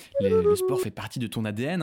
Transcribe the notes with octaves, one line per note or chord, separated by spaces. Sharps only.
C#5
B4
A4
G#4
F#4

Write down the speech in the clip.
Le, sport fait partie de ton ADN.